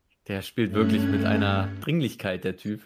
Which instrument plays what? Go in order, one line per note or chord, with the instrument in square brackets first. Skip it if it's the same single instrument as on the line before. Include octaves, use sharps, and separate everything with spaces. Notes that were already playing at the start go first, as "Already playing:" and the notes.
[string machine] G2 A3 C#4 F#6 G#6